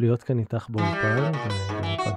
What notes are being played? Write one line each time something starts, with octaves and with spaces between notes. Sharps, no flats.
E3
G3
A2
A#2
B4
G#2
E3
F#4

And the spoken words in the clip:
להיות כאן איתך באולפן, זה גם אולפן